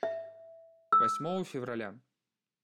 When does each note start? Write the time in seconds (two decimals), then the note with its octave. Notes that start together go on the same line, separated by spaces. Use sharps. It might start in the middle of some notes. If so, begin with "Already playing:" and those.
0.03 E5
0.92 E6